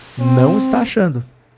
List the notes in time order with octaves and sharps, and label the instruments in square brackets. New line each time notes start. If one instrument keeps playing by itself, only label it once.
[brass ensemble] C4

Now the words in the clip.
Não está achando.